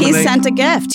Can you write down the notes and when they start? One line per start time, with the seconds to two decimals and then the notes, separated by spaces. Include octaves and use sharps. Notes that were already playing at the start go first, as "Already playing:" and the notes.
Already playing: G3 C4 C#6
0.16 G3
0.39 C4
0.62 C4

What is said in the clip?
He sent a gift.